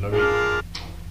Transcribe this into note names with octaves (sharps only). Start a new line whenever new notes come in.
G#3 D4 F4 G#4 A#4 F5